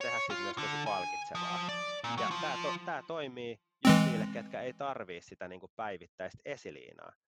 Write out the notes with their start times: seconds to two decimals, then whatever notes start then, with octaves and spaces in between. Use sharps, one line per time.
0.01 C#5
0.31 F4
0.58 D3
0.86 G#5
1.35 F3
1.69 D5
2.04 A#2
2.18 F#3
2.31 F3
3.85 E3 G#3 C4